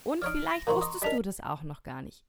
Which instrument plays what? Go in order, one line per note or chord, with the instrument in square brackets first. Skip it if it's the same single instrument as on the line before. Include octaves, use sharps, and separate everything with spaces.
[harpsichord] D#4 C#5 D5 [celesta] F6 D7
[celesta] A#6
[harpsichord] A#2 D#3 F3 [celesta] A#5 C6 C#6
[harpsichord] D#5
[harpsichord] G3 D4 A#4 [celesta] D#5 B6 F7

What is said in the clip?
und vielleicht wusstest du das auch noch gar nicht.